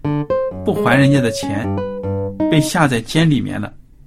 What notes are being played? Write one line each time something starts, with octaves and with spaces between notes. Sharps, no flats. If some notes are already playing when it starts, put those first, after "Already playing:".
D3
C5
F#2
G#3
C#5
C#4
G2
B4
G2
D#4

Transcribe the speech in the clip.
不还人家的钱，被下在监里面了，